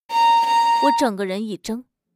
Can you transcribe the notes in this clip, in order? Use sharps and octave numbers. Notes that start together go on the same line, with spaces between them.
A#5
A#5